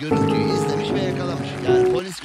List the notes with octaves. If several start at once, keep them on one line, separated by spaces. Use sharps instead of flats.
A1 G#2 D#3 A4
G#4
G#4
G#1 F#2 C#3
B1 B2 F#4